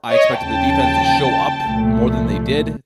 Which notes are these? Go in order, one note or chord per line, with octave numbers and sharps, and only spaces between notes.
C#5 D#5
D#2 C#3 F3 G5 A5
C2 A#2 F3 A3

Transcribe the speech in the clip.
I expected the defense to show up more than they did.